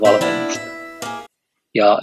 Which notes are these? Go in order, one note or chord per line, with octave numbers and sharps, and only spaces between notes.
G4 A4 B4 C5 E5
A#3 B3 D4 E4
E5
A#3 G#4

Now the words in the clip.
valmennusta. Ja,